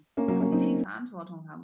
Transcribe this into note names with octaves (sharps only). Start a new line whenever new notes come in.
A#3 C#4
F#3 A#3
A#3 C#4
C4 D#4